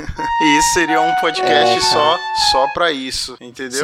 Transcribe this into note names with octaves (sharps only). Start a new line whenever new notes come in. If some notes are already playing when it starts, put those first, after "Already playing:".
A#5
F#5
F#4
A5
G#5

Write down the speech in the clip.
e isso seria um podcast É, só só para isso, entendeu?